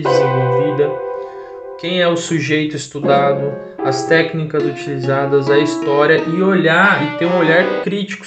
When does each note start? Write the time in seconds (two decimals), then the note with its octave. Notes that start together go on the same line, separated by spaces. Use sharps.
0.04 F4 G4 B4 C5 F#5 B5
3.02 F3 F#3 G#3 C5 C#5
3.78 E4 G4 G#4
4.60 F4
5.03 C#4
5.47 E4
5.82 A#4
6.18 D#4
6.83 D4
7.23 F#3 G3
7.59 C3 D#3 G3 G#3 B3 D4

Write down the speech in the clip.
desenvolvida, quem é o sujeito estudado, as técnicas utilizadas, a história e olhar e ter um olhar crítico